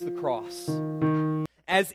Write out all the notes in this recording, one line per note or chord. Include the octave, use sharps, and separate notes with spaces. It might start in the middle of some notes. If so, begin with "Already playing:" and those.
Already playing: F3
D#3
D#3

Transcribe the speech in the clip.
the cross as